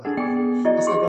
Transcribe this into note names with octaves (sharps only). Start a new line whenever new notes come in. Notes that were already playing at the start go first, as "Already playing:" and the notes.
D4 G#4 A4 F#5
B3 G#4 D5 G5 G#5
E4 F#4 D5 D#5
G4 G#4 C6